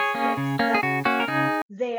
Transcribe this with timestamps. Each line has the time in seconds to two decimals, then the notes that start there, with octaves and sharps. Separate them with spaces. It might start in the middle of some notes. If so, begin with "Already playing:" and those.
Already playing: G#4 C#5
0.14 A#3 C#4
0.37 C#3
0.59 A#3 C#4
0.74 G#4
0.83 C#3 F#4
1.05 A#3 C#4 F#4
1.20 A#4
1.28 C#3 D#4 G#4